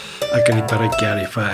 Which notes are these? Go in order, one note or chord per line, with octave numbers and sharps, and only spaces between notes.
D5
A2
A#2
E5